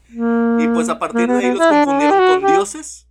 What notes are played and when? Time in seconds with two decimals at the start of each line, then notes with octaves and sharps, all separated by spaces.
0.12 A#3
1.13 A#3
1.27 B3
1.42 B3
1.58 E4
1.71 D4
1.86 C#4
2.00 D4
2.11 G4
2.19 F#4
2.42 G4